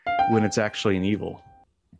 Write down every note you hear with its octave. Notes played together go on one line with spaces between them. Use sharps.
F5
G5